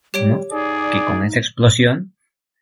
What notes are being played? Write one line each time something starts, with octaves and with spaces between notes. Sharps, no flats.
G3 G4 C#5 D7
D#4 G#4 D5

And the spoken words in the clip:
¿no? Que con esa explosión